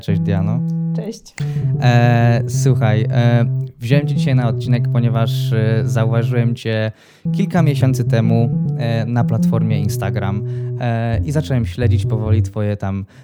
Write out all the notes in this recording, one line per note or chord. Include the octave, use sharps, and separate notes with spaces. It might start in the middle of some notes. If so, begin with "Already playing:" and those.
E3
D3
D3
C3
D3
C3
D3
B2
B2
C3
C3
E3
D3
E3
C3
B2
C3
E3
C3
A2
B2
C3
E3
D3
E3
D3
E3
F3
E3
D3
B2
G2
F2
G2
B2
G2